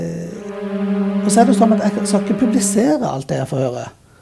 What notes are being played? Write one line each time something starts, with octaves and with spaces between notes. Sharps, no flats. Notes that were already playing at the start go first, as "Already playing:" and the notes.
G3 G#3